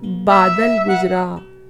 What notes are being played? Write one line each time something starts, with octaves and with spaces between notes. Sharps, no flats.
E5
F#5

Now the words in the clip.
بادل گزرا،